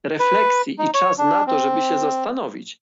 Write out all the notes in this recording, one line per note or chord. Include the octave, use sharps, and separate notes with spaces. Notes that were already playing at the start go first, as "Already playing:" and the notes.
B4
D#4
C#5
D4
C4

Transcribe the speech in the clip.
refleksji i czas na to, żeby się zastanowić,